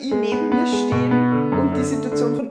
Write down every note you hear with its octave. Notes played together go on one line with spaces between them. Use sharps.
G#3
B3
B3
G#3
B2
B3
D3
F#2
D3
A3
D3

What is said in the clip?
ich neben mir stehen und die Situation von